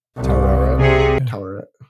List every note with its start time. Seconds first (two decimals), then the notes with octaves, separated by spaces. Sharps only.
0.17 C2
0.78 C3 G#4